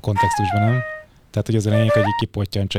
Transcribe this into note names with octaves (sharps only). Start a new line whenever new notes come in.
A#5
G#5
F5
D#5
D5
D5
A#5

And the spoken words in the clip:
kontextusban, nem? Tehát, hogy az a lényeg, hogy kipottyancsa